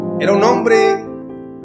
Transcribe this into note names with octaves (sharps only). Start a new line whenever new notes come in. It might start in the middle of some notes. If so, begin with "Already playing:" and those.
Already playing: G2 F3 G#3
G4
G4